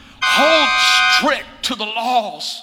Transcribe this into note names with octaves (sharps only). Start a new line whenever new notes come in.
F#5 C6 D6 D#6 G6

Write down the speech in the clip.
hold strict to the laws,